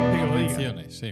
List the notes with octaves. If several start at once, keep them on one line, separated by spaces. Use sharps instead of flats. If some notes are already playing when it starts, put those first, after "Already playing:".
Already playing: E2 B2 B3 D4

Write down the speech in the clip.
de que lo diga. menciones, sí.